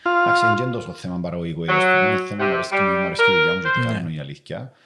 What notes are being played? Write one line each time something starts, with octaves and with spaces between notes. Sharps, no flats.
F4
F#3
C3
G3
A#4
C5